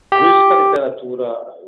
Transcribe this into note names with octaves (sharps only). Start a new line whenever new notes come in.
G4